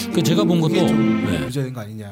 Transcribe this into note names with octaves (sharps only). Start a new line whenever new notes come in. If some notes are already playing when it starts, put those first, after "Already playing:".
Already playing: G3 A#3
A2
G2
A2
A2 A3 C4
F2
F2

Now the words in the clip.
그 제가 본 것도 좀 네. 무죄된 거 아니냐.